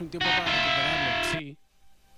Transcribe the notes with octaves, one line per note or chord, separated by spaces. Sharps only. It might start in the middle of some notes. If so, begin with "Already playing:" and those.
D#4 F#4
F4 E5